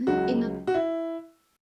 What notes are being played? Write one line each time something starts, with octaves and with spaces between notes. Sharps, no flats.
C#2 C#3 F#3 F#4
F#4
E4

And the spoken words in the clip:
y no